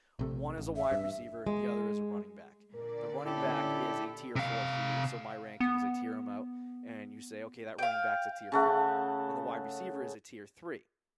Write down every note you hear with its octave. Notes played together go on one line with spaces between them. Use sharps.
A#1 C3 A3
A1
E5
G2
G#3
A#2 D3 A#4 D5
C#4 E4 G4 A4 E5
C3 F5
B3
F5 G5
C#3 A3 F#5